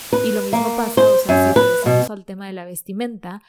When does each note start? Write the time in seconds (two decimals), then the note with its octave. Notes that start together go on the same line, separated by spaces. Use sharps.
0.13 B4
0.53 A#3
0.97 C5
1.29 F#2
1.56 B4
1.86 B2